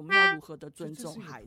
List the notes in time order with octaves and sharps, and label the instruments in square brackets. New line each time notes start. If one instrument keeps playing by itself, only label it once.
[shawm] G4